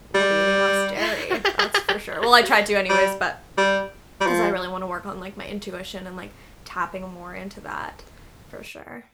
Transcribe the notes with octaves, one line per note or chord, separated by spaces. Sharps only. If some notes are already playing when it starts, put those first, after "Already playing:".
G3
G3
G3
G3
F3